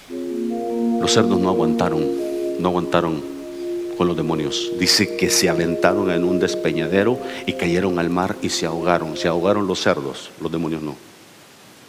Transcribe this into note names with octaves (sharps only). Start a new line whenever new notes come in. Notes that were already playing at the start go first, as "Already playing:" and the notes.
C4 F4 G#4 C#5
A#3
F4 A#4 F5
A#3
F4 A#4 F5
A#3
F4 A#4 F5
A#3
F4 A#4 F5
C#4
F4 G#4 D#5
C#4
F4 G#4 D#5
C#4
F4 G#4 D#5
C#4
F4 G#4 D#5
F4
A#4 D#5
F4
A#4 D#5
F4
A#4 D#5
F4
A#4 D#5
F4
G#4 D#5
F4
G#4 D#5
F4
G#4 D#5
F4
G#4 D#5
C4
G4 C5 F5
C4
G4 C5 F5
C4
G4 C5 F5
C4
G4 C5 F5
F4
C5 D#5
F4
C5 D#5
F4